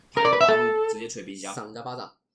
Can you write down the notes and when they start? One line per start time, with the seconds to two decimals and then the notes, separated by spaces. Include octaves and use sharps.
0.17 A#4
0.25 D5
0.33 B4
0.41 E5
0.49 A4